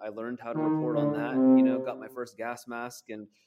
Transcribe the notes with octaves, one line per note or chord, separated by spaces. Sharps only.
D#3 D#4
D3 D4
C3 C4